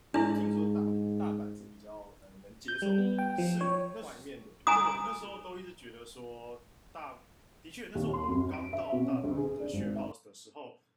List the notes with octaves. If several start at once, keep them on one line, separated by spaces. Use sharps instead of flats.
G#2 D4 E4
G6
G3
B3
G5
F3
C#5
G#5 A#5 D#6
D#2
C6
F#2
D7
E5
B2
C#4
D2
G#4
D4
G#1
E5